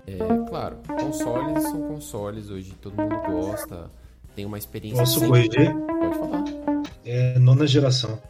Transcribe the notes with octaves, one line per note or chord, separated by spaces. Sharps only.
A3
A#3
D4
D#4
D#4
E4
D#4
D#4
D4
D#4
E4
D#4
E4
E4
D4
D#4
E4
E4
D#4
D4
D4